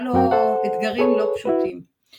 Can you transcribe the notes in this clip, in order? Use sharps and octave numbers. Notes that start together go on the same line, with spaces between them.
F#2 C4 F#4 A#4 G5
A4 C5 F#5
G#4 A4 B4 C#5
E4 F#4 B4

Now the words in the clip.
לו אתגרים לא פשוטים.